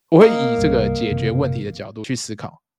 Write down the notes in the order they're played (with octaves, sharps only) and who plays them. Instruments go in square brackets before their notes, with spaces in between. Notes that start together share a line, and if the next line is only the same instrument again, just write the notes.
[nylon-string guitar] A#3 A#4 D#5
[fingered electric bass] C2 G2
F#1 C3 E3